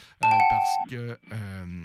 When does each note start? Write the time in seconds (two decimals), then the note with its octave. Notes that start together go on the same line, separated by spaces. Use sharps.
0.23 A5
0.31 G5
0.40 F#5